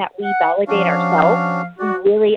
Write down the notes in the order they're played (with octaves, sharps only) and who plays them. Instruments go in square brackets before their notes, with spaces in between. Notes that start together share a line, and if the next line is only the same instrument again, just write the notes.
[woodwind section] F#5
[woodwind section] F3 F5 [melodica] C#4 D4 F#4
[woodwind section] F#4 [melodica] D5